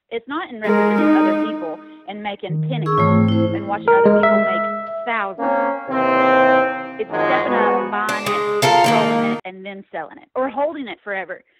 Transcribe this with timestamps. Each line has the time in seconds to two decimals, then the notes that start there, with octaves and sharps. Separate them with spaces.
0.66 G#3 A#4
1.02 D#4
2.49 D#3
2.86 G#4 C#6 E6
2.98 G#2 E3 A3 C4 F4 C#5
3.28 E4 C5
3.88 A#4
4.06 G#3
4.23 E5
5.39 A#3 C4 C#4
5.89 D#2 C3 E3 C4
7.10 F#2 D#3 F3 F#3 G#3
7.45 A#1 G#3 B3 F#4
8.09 D4
8.26 G#3
8.62 F4 A4 A#4 F5
8.84 D#3 A#3 D#4